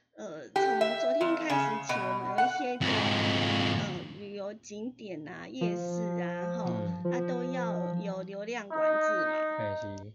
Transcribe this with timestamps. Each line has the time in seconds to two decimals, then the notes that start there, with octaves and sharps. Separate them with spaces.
0.56 G4
0.81 E5
1.21 F2
1.50 C#3
1.89 B2
2.38 F#5
2.81 F2 G#2
5.61 F3
7.05 F3
8.73 D#4